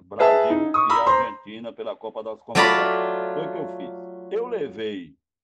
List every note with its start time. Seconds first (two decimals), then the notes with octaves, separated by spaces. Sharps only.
0.19 G#4 B4 E5 A5
0.50 D#4
0.74 C#6 D#6
0.89 A#5 B5 E6
1.07 C5 A#5 C6
2.55 F#3 A3 F4 D5 A#5 B5